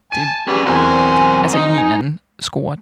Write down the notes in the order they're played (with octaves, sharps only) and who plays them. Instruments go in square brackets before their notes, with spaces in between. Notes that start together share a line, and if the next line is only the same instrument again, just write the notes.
[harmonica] G#5 A5 [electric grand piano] D#7
[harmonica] G3 G#4 [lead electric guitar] C#4 B4
[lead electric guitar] B1 G#5 [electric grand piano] E2 C4 [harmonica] F#4 A#4 C5
[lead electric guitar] D#4 [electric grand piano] D#5
[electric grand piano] G#5